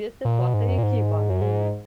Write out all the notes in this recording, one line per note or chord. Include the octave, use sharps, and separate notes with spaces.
A#2
B2
G#2
F#2
A#2
G#2
F#2
G#2